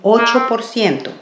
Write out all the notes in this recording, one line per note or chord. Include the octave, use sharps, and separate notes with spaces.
A#3
C4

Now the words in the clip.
8%